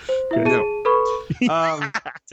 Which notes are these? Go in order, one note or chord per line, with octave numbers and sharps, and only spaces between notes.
C5
E4 E5
G#4 A5 D#7
A4 B4 B5 C#6